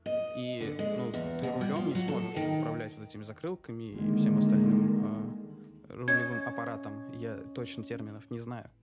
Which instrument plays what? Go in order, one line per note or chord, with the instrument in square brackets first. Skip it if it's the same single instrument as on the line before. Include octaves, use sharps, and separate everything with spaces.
[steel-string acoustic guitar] D#5
D3
G#3
E2
B2
G3
F4
F#3
A4
D#3
[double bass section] D3 D#3 G3 G#3 A#3
[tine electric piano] C#4 C#5 D#5 [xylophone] G#6